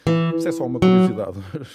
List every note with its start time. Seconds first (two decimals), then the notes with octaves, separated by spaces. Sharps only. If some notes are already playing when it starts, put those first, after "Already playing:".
0.07 E3
0.82 F#3